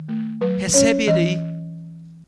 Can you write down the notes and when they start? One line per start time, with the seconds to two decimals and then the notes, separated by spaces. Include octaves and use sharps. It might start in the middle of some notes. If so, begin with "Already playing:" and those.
Already playing: D#3
0.09 A3
0.41 F#3 B4
0.74 C#4 C#5
1.07 E3 D#5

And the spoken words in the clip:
Recebe ele aí.